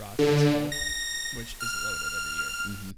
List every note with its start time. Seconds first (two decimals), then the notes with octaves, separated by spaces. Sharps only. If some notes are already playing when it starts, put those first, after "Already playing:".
0.19 D3
0.72 A#6
1.60 F6